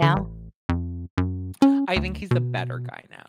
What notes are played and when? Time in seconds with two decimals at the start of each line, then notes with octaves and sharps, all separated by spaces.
0.02 D3
0.16 A1
0.69 F2
1.18 F#2
1.62 C#4
1.96 D2
2.31 B2